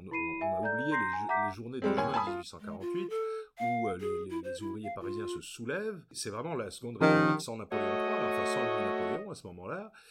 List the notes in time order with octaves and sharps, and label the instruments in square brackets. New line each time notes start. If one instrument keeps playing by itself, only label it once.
[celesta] E4 B5 C7 D#7
E5 G#5
A4 D5 A#5 G6
A#5 C6 G6 A#6 C7
G#5 A#5
E5 F#5 A#5 D6 G6 B6
[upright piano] G3 G#3 C4
D#2 C#5 G#5
G#5 A5 B5 D#6
F4
[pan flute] G#3
F4
A4
F5
G#4
E4
C5
E4
F5
F4
[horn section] D#3 [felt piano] F3 C#4 G4
[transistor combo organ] A3 F#4 [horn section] C#5 D#5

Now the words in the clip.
On, a oublié les, journées de juin 1848 où euh, les, ouvriers parisiens se soulèvent. C'est vraiment la Seconde République sans Napoléon III, là, enfin sans Louis-Napoléon à ce moment-là,